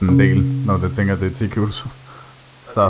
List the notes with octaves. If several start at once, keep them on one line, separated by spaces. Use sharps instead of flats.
C3 C#4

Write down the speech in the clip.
en del, når du tænker, at det er 10 kilos. Så